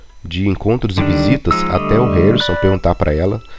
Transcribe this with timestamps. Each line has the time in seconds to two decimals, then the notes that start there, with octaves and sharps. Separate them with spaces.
0.98 D3 D#3 G3 D4
1.51 F3 G#3 D#4 E6
1.75 D3 G3 A3 D#5
2.40 D5 B5 F#6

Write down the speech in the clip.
de encontros e visitas até o Harrison perguntar para ela